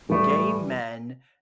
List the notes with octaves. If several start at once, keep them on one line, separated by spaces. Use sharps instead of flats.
A2 E3 F#3 G3 A3